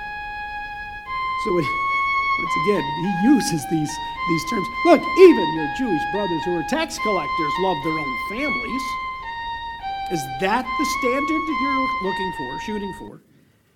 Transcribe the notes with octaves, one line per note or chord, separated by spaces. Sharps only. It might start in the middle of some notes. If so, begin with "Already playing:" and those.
Already playing: G#5
C6
C#6
C6
A#5
G#5
G5
A#5
C6
C6
C6
C6
A#5
G#5
G#5
A#5
G#5
C6
C6
A#5
C6
C#6
C6
A#5
G5
C6
C#6
C6
A#5
A#5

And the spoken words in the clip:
So once again, he uses these, these terms. Look, even your Jewish brothers who are tax collectors love their own families. Is that the standard that you're looking for, shooting for?